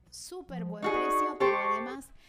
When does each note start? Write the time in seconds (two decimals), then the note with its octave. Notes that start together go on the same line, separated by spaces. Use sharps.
0.49 F3
0.82 D#4 F#4 G#4 D5 C#6
1.40 G4 A4 C5 C#6